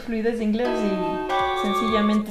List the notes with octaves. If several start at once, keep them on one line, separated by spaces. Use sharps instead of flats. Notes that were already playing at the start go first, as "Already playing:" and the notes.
D#4 E4 F#4 A5
A5
C#5 F#5 G5 B5 D6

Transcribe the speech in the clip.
fluidez de inglés y sencillamente